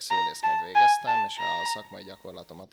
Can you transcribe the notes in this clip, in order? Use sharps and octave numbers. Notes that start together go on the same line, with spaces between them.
A#5
A5
G#5
A5
A#5